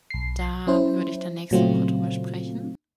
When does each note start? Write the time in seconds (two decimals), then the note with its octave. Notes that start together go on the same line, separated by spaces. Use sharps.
0.10 B1 C7
0.67 F#3 C#4 E4 C5
1.51 A#2 C#3 F#3 A3 C4 F4